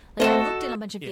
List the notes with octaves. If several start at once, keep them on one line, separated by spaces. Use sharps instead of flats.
A3 C4 F#4 A4 D#5